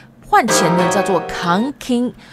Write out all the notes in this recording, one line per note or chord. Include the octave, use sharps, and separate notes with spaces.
F3 D#4 E4 G4 A#4
F#4 C#5 D#5 E5 G5
A#5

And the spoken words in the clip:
换钱呢叫做 c o n i n g